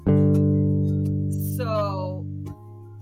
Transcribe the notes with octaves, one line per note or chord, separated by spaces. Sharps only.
G2 D3